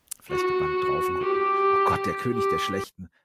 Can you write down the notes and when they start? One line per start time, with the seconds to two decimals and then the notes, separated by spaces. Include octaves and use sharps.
0.30 F#4
1.21 G4
2.34 G4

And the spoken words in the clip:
vielleicht gebannt drauf mhm. gucken. Oh Gott, der König der Schlechten.